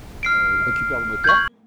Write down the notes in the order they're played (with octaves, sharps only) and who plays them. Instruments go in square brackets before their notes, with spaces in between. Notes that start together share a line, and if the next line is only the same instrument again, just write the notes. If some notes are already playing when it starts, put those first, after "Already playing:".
[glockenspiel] F6 C7 D7
[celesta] C#6 G6 [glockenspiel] G#6 F#7